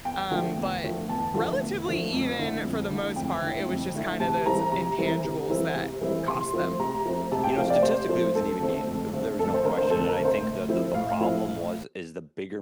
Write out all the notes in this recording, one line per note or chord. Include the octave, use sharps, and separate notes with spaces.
E2 G5
D3 F3 A3
E2
D3 F3 A3
E2 A5
D3 F3 A3
E2
D3 F3 A3
F2
D3 A3 E4
F2
D3 A3 E4
F2 G5
D3 A3 E4
F2
D3 A3 E4
C3 A5
E3 G3 C4 E4 A#5
C3 A#5
E3 G3 C4 E4
C3
E3 G3 C4 E4
C3
E3 G3 C4 E4
C3 C6
F3 A3 C4
C3 A#5
F3 A3 C4
C3 A5
G5
F3 A3 C4 F5
D5
C3 C5
F3 A3 C4
F2 A4
D3 A3 C4
F2
D3 A3 C4
F2 A4
C5
D3 A3 C4 A#4
C5
F2 A4
A#4
D3 A3 C4
C5
A2
F3 C4 E4
A2 F5
F3 C4 E4
A2